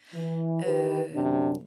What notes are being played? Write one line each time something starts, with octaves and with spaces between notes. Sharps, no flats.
E3
D#3 G4 B4
F#2 C3 D4